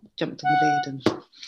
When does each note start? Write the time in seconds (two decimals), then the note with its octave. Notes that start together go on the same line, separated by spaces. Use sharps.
0.44 F#5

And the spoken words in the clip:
jumped on the bed and